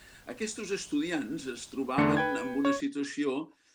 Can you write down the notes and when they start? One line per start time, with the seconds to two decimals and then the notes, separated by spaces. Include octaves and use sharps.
1.98 E2 D3 A3 D4 C6 C#7
2.17 B4 G5 G#6
2.65 C#5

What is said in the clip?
Aquests estudiants es trobaven en una situació